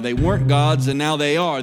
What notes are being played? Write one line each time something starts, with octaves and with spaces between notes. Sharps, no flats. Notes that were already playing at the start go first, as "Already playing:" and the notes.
C3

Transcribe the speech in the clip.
They weren't gods and now they are.